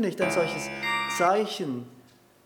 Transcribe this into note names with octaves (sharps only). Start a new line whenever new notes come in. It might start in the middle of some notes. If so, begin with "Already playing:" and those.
C#2 D#4 E4 C#5 D7
A#5 D6 C7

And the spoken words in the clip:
nicht ein solches Zeichen